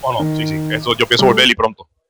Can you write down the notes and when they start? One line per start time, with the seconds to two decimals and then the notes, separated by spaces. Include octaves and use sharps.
0.19 D#3
1.19 G3
1.28 A3